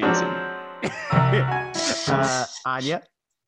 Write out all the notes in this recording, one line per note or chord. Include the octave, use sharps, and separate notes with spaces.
F3 F#3 G#3 C4 D4 F#4
C2 G5 A#5 E6
F#4 G#5
E4
C#2 C#3 A3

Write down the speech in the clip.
Chansey. uh, Anya,